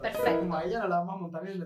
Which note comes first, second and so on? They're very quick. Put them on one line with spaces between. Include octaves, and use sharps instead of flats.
D#5 B4 A#4 E4